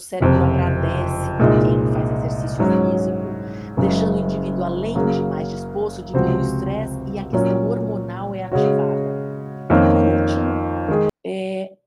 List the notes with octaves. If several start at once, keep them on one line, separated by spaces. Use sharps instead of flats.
F#1 F2 C3
C2 A#2 G#3 D#4
G#2 F#3 C#4
F#1 F#2 C#3 G#3
C#3 F#3 A#3
C#2 C3 F3 C4 F#4
A#2 F#3 C#4
C#3 G#3 C#4 F#4
F2 D#3 A#3 C#4
D#3 G#3 D#4 G#4